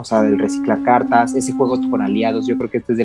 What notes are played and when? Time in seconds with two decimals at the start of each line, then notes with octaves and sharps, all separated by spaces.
0.17 C#4
0.96 C4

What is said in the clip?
O sea, el reciclar cartas, ese juego con aliados, yo creo que este es de